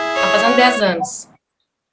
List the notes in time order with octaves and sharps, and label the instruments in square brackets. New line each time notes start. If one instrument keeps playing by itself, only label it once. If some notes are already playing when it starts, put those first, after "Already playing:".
Already playing: [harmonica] E4 G#4
[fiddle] C#5
[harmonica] C#4 F#4
B3 E4